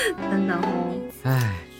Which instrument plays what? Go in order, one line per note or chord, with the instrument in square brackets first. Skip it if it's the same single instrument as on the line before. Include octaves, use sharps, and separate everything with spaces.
[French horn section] A#2 [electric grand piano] G3 C#4 E4
[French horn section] B3 [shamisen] B4 E5 A5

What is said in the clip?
真的哦。唉，